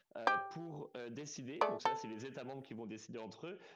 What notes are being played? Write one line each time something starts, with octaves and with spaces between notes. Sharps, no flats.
G4
G#3 A3 D5
A4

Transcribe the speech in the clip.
euh, pour euh, décider, donc ça c'est les États membres qui vont décider entre eux,